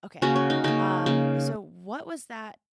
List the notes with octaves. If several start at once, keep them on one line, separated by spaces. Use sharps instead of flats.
C#3 A#3 C#4 F#4
C#4
D#4
C#3 A#3 D#4
C#3 A#3